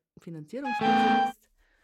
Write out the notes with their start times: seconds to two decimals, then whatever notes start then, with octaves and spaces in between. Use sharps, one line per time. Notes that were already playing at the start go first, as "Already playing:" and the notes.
0.64 G#5
0.81 A3 B3 G5